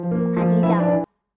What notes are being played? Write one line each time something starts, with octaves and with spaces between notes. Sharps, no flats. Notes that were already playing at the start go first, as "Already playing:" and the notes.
Already playing: F3
A#3
F3
E3 E4 E5
D4 D5
E3